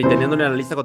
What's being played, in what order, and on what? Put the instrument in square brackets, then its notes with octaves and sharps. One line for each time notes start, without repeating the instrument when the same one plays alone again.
[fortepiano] C3 E3 C5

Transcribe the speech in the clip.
y teniéndole la lista con